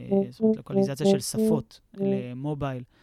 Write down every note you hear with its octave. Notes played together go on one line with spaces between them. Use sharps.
G3
A3
G3
G3
A3
G3